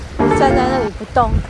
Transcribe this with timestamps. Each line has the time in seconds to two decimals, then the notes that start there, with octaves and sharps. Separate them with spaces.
0.19 D#2 D3 G3 A#3
0.31 A4
0.40 G4
0.50 F4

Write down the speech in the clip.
你站在那里不动，